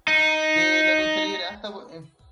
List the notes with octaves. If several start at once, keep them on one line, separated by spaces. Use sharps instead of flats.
D#4